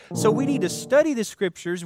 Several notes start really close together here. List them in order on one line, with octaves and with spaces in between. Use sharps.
F3 A#2 D#3 D3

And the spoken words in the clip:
So, we need to study the scriptures.